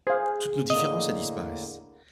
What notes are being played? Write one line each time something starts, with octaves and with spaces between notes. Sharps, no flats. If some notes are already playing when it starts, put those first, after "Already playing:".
G#4 C5 F5
A2 D3 A#3 D#5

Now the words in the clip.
Toutes nos différences, elles disparaissent.